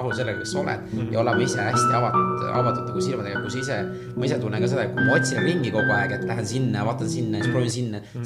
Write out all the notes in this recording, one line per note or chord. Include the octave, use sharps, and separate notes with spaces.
A2 F#6
F#3
A2
F#3 F#6
B2 E6
F#3 D6
B2 E6
F#3
B2 F#6
F#3
B2
F#3
C3 G6
F#3 A6
C3 G6
F#3
C3
E3
C3 A6